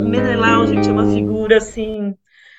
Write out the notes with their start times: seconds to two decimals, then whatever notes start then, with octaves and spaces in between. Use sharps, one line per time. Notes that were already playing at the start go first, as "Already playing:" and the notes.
Already playing: G#2
0.17 B3 D#4
0.47 C#4 E4
0.76 D#4 G4